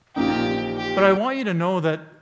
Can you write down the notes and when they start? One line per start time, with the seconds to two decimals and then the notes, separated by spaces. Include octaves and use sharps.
0.16 A#1 A#2 A#3 D#4 G4
0.77 G4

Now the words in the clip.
But I want you to know that